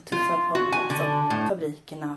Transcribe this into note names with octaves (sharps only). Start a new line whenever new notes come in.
F4
F#4
G#5
D3
A2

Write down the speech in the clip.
tuffa förhållanden som fabrikerna